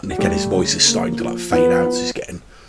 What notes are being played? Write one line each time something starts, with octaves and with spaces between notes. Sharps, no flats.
F#4
G3 A3 G4
C#3
A#3
F3
F3 B3 B4
B3